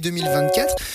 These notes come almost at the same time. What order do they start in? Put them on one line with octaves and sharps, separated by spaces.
F#4 F#5 C#5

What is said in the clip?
2024.